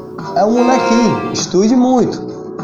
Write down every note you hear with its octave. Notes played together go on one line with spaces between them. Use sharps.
A#3 F4 C5
G4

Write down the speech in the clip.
é um molequinho, estude muito,